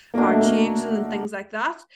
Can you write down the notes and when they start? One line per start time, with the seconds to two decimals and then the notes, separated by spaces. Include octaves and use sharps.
0.14 A#3 D4 F#4 A#4 D#5
0.28 A3
0.40 A#3